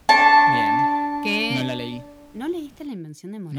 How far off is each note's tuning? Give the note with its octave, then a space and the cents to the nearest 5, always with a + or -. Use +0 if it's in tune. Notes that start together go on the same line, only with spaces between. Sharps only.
D4 -20 A5 +0 C#6 -35